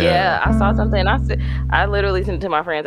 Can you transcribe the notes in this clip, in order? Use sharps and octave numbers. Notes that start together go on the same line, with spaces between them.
C2 A3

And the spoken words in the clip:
Yeah, I saw something. I said, I literally sent it to my friends.